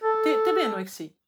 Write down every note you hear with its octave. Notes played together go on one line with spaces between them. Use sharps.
A4